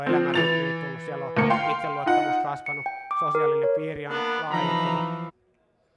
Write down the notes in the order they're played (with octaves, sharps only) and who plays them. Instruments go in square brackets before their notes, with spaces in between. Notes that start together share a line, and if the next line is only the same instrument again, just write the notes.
[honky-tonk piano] F3 C4
E3 A6 F7
D2 A#3 C#7
F5 G5 C6
D#4 F4 F#5
[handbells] C#7
G5
D6
A#4
C#5
[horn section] A#3 B3 D4
[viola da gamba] E3 F3 [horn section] D#4 A#5 B5